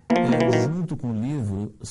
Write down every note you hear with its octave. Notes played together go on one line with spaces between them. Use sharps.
E3 A#3
F3
D#3 A#3
E3
F#3
D#3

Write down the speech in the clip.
é, junto com o livro,